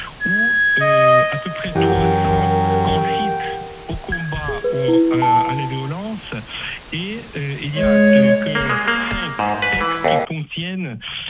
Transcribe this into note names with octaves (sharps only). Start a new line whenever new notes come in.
G#6
D#5
F#2 E3 G4 A#4 F#5 G5
G#6
G#4
B4
E4
A5
G#3 C#5
A#3
G#3
A#3
G#2
B4
E3
D#2